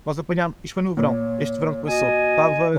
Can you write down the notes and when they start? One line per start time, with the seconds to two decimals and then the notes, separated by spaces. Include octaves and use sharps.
0.97 A#2 C#5
1.88 F#4 D#5 G#5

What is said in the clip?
Nós apanhámos, isto foi no verão, este verão que passou. Estava Ok.